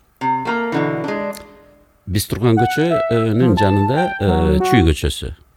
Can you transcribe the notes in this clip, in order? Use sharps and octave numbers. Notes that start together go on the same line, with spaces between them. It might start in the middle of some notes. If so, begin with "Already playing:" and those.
C3
A3 A#3 A#5
B2 D3 E3
G#3 D4
F#5
E5
F3
A5
G5
F#3
F#4